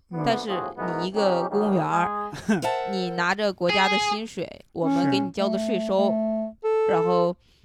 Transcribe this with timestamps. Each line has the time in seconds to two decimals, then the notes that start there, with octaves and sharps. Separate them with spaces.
0.13 D2 D3 A3 B3
0.46 D#2 A2 F3 C4 F#4 G#4
0.77 G#2 B2 E3 B3 D#4 A#4
1.14 F2 C3 C#4 D#4 G4
1.49 D2 D#3 F#3 G3 A#3 G#4
1.91 G#3 G#4
2.62 A#4 C5 E5 F#5 A5
3.69 G#4
4.84 C#4
5.38 A3
5.97 A3
6.64 A4